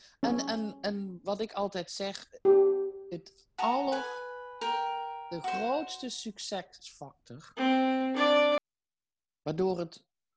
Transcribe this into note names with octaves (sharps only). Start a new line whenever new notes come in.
C#4
G4
F#4 A5 A#5 D#6
B4 G#5
A#4 G5
F#4 C5
C4
D4 D5